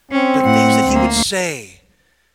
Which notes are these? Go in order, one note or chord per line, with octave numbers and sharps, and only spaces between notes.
C4 C#4
A2 F#5
D2 A#3